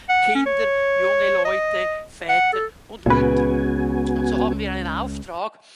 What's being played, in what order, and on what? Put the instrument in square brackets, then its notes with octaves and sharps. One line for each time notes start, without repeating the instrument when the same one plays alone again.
[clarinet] F#5
C#4
C#5
D#5
F#5
A4
[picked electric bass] C#2 C#3 [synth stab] A#2 B4 [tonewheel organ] B3 F#4 G#5